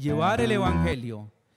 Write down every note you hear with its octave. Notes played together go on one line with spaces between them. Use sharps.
A2
B2
E2 E3